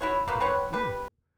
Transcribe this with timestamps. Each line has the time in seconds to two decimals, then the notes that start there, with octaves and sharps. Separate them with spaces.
0.01 E4 F#4 C#5
0.28 A#3 B3 F#4
0.40 C4 B4 C#5 F#5
0.73 G3 B4